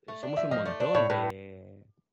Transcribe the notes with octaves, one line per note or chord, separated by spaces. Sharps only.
A3
D4
F3 E5
F3 D#5
A3 D5
D4
A2 C#5
A2 B4